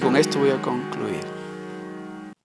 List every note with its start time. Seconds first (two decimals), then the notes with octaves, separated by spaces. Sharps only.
0.01 D#3 F#3 G#3 F#4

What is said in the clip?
con esto voy a concluir.